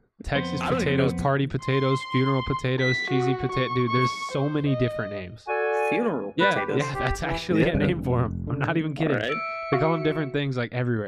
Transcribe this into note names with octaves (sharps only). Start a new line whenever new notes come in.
F2 B3 C5
C6
B6
F#4
C#6
C#6
C5
D#5
F#4 A4 D5 G#5
B4
G4
D3
C5
G4
E3
C2 G2 C#3
F1
D3
E5 E6 C#7 D7
F#4 F5 C#6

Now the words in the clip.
Texas I don't even potatoes, party potatoes, funeral potatoes, cheesy potato. Dude, there's so many different names. Funeral Yeah, potatoes. yeah, that's actually a name for them. I'm not even kidding. right. They call them different things like everywhere.